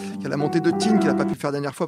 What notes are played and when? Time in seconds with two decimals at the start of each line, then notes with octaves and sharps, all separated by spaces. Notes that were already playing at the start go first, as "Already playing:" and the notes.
Already playing: G2 G4
0.12 G2
0.40 E3 F#4
0.68 G2 G4
0.82 F#4
0.89 F4
0.97 G2 E4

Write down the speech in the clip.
qu'il y a la montée de Tignes qu'il n'a pas pu faire la dernière fois